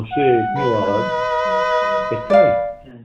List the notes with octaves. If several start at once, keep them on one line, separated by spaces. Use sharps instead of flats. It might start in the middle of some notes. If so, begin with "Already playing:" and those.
F#5
B4
D#5
D5 F5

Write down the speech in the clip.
משה, את מי הוא הרג? את קין.